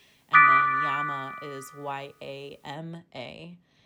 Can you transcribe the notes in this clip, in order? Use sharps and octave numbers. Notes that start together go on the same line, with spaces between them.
D6 D#6 F#6 A6 B6 D7